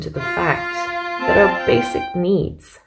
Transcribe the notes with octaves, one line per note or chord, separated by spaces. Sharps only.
F4 F5
C4 A5
G5